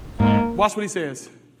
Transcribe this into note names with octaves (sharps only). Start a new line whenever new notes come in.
G#2 A#3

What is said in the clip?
Watch what he says.